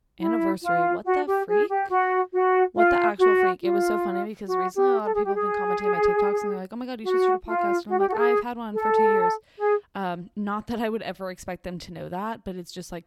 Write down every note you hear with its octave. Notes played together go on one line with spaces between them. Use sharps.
E4
F4
F#4
G4
G#4
G4
F#4
F#4
F4
F#4
F4
F#4
G4
A4
G#4
G4
G#4
F#4
F4
F#4
G4
F#4
A4
G#4
A4
G#4